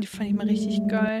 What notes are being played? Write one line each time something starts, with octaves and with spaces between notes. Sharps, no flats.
G3
G#3
A3
G#3
G3
G#3
G3